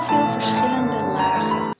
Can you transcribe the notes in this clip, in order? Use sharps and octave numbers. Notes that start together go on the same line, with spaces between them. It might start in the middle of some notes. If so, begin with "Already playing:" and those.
Already playing: B1 B5
A2 E3 A3 A5
B1
A2 E3 A3
G1 A5
F#2 D3
G1
F#2 D3
G1 A#5
G2 E3 A3
B5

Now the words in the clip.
veel verschillende lagen.